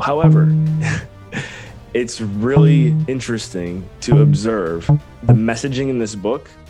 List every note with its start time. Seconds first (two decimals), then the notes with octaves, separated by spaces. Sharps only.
0.24 D#3
2.56 D#3
4.12 D3
4.89 D3
5.29 B2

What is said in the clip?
However, it's really interesting to observe the messaging in this book